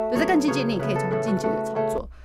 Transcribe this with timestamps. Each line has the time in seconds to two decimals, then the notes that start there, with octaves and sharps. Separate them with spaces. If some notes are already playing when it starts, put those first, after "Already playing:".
Already playing: A3 F#4 E5
0.15 A2 F#3 B3 C#5
0.48 C#3 F#3 B3 C#5
0.79 C#3 E3 B3 B4
0.96 A4
1.11 A2 E3 A3 A4
1.28 F#4
1.43 A2 A3 F#4
1.75 C#3 A3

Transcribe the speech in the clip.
对，在更进阶，你也可以从进阶的操作。